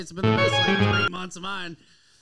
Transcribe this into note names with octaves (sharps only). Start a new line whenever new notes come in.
A2
C#5
G#5
G3
G#2
F6